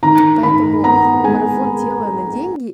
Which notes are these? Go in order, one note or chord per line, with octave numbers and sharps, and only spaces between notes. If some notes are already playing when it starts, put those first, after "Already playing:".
D#3 A#5
D#3 B5
B3 A#5
G#3 G#5